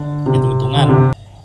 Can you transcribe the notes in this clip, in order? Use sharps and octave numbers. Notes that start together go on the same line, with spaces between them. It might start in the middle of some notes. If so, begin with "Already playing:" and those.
Already playing: D3
C3
D3
C3